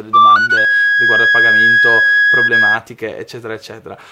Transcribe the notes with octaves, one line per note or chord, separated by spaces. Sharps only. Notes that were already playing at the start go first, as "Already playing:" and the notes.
D6
F#6
F#6
G#6
G#6